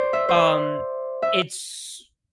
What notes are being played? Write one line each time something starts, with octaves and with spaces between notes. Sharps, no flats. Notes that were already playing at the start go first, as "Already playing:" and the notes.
Already playing: C5 D5
E5
C5
D5
E5